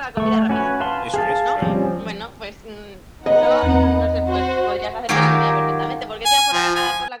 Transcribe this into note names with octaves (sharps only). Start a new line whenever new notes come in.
A3 C#6
C#4 F#4 B4 C#5
B4 F5 A5 B5 C6
G#4 F5 A5
F3 G3 C4 C#4
B3 D#4 D#5 F#5
E2 C4
F#4 C5
D#3 F#3 F4 G4 G#4 A#4
G#5
F3
G#5